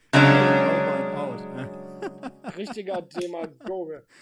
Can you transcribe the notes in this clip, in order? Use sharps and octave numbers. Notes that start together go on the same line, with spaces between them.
C#3 F#3 G#3 C#4 D4